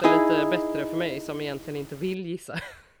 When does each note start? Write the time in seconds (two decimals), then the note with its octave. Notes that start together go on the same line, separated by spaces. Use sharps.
0.04 D#4 E4 G#4 D#5